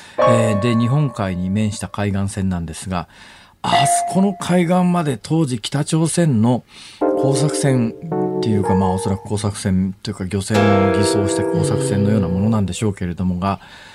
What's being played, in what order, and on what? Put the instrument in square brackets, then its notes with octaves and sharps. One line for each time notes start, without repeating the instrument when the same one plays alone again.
[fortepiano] C5 D5 D#5 G#5 C#6
[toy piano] F5 F#5
[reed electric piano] D4 D#4 G4 A4 C5 F5
C#3 F#3 D#4 F#4 A4
A#4 G#5 A5
G#2
[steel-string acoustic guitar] D#2 C3 E3 A#3 A#4 F5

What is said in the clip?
うん、えー、で、日本海に面した海岸線なんですが、あそこの海岸まで当時北朝鮮の工作船っていうか、まあおそらく工作船というか漁船を偽装した工作船のようなものなんでしょうけれどもが、